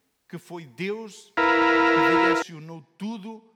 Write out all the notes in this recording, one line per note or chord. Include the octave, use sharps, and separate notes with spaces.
E4 A#4 B4 F5